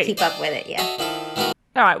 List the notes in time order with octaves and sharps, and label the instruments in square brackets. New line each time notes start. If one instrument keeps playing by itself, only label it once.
[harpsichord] C5 D5 D#5 G5 A5
F#4 A4 C#5 D#5 E5
D#3 F3 E4 A4
D#3 E3 A3 B3 F#4 A#4